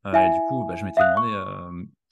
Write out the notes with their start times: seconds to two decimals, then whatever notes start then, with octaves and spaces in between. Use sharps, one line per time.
0.13 E4 E5 G#5
0.97 E5 F5 D#6 F#6
1.17 C#6